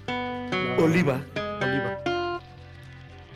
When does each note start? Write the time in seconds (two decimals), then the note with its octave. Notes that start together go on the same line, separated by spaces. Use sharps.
0.08 B3
0.52 F#3
1.36 G#3
1.61 G3
2.06 F4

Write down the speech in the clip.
la- Oliva. Oliva.